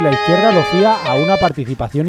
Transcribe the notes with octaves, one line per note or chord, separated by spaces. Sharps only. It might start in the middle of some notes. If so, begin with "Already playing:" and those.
Already playing: G#4
D#5
D5
C5
D5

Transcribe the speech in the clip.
la izquierda lo fía a una participación